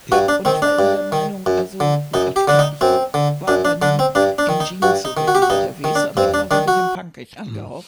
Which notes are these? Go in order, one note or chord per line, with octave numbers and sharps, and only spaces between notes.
G2 F#4
D4
D#3 C4
D4
G2
D#3
F#2
D3
F#2 D#4
G4
D3 D4
D#4
F#2 C4
D3
F#2 D4
D4
D3 D4
C4
G2 D4
D4
D#3
D#4
G2 F#4
D#4
D#3
F#4
G4
F#4
G2 D#4
D#3
D4
G2 C4
D4
D#3 D4
F#4